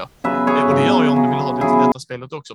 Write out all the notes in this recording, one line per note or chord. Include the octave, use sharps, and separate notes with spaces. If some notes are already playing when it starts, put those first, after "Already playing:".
C#3 F#3 B3 B4 E5
G#4 C#5
C#3 F#3 B3
C#3 F#3 B3
C#3 F#3 B3 E4 G#4